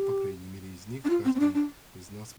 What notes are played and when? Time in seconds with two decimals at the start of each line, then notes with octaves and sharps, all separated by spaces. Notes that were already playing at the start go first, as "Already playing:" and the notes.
Already playing: G4
1.04 D4
1.10 F4
1.25 C4
1.35 C4
1.39 D4
1.55 D4